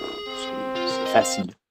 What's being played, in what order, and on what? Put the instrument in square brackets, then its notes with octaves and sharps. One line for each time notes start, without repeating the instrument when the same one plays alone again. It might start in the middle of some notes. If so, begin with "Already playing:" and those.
Already playing: [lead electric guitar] G#4
[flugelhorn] C4
[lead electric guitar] F4
A#4
D#5
F5